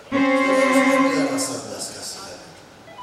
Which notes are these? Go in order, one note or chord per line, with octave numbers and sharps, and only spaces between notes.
C4 C#4 C5